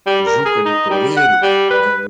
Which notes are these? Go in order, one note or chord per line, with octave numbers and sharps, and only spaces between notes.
G3
A#4
G#4
D#4
G3
F#5
G3
B4